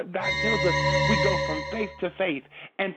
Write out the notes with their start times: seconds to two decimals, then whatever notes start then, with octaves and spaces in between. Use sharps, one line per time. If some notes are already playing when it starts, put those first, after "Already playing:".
0.20 D2 C#5 B5 A#6 C7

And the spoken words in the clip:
of God tells us we go from faith to faith and